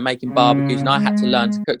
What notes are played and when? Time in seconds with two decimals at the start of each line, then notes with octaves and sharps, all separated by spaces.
0.29 C#3
0.88 G#3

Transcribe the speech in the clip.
making barbecues and I had to learn to cook.